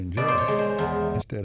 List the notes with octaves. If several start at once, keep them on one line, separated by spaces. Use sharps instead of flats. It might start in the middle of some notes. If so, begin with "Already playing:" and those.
B2 D5
C5
C#5
G#3
C5
E2